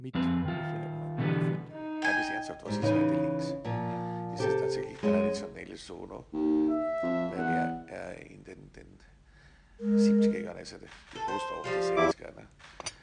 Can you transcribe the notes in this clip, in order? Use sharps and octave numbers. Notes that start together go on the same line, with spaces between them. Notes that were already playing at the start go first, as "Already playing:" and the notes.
F2 C4 B4
D#3 F4
B2 D3 E3 G3 B3
D#4
G5 G#5
G#2 G3
C#3 E3 D#4
A#2 F3
C3 G4 A4
F#2 G#3
D#2
E5
F2
E2 F#5
G#3 A#4
A4
C5
F3 G3 F4
E2 E4 D6